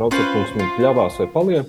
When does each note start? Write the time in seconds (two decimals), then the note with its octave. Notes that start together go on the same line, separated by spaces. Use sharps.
0.11 C#4 F4 B4 C5
0.59 F4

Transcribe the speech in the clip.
Raucakungs min, pļavās vai paliek